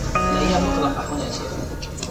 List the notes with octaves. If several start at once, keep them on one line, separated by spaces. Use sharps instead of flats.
F#3 D#5
C#4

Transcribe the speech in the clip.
الأيام مطلقة هنا يا شيخ.